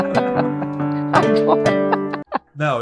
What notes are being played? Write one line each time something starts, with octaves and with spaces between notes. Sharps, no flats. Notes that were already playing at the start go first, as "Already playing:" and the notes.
Already playing: G3 C#4
B3
D3
D3
G3
A3 D4
G3 D4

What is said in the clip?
Adoro. Não,